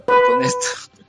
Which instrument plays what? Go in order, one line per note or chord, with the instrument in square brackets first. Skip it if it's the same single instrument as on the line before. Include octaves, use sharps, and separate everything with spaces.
[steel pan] B4